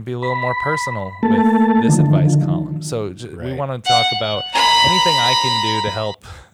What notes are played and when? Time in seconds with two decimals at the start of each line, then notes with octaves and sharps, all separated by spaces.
0.22 B5
1.23 A3 A#3 A5
1.88 D3 D#3 F3
3.86 F#5
4.53 A#5 B5